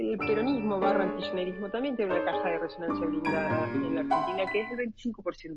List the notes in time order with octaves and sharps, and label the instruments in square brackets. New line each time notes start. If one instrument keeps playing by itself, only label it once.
[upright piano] D#1 D3 E6 D7 E7
G#3 A3 D4 C#5 D5 G#5
D5
D#4 A4 C5 C#5
G#4 D5
G2 D6
G1 A#5 G#6 D7
A#2
C#3
E5 F#5 G5 B5 C6
B6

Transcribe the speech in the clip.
el peronismo barra kirchnerismo también tiene una caja de resonancia blindada en la Argentina que es el 25%